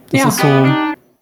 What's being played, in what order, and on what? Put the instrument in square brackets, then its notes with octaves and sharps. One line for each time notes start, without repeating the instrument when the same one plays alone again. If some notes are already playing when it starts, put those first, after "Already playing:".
[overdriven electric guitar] B3 B4 [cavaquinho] G4 D#5
[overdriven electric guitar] D4 [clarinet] D#4